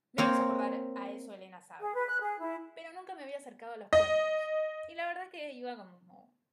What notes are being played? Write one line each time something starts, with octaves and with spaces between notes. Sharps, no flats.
A#3 C4 C#5
G#4
B4
F#6
G#4
E4
D#5